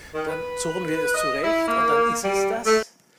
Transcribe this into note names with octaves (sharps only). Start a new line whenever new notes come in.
D#3
B4
D#5
E4
A#3
G3
A3